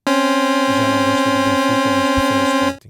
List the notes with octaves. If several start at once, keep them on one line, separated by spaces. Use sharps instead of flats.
C4 C#4